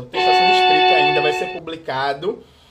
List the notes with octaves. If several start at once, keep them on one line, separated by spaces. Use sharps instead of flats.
F#4 A5